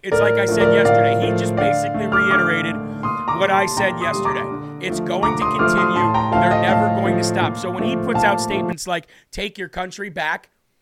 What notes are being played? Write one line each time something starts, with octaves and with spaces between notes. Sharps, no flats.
A2 A#4 D5
F3 A3
A#4 D5
A2 D5 F5
F3 A3
D3 D5 F5
A3
D6 F6
D3 D6 F6
A3
A#2 C6 D#6
A#5 D6
G3
A5 C6
A#2 G5 A#5
C6 D#6
G3
A#5 D6
D3
F3 A3
D3 A#5 D6
C6 D#6
F3 A3 D6 F6
C6 D#6
A2 A5 C6
G5 A#5
F3 A3 F5 A5
D#5 G5
A2 F5 A5
F3 A3
A#2
F3 A3
A#2 F5 A5
F3 A3